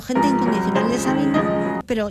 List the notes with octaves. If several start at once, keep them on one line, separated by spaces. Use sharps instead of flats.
G#2 F3 G#3 A#4
C#2 C3 F#3
F2 C#3 F3 G#3 C5
F2 D#3 G#3
F#2 C#3 F3 G#3 D#5
C#3 F#3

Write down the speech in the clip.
gente incondicional de Sabina, pero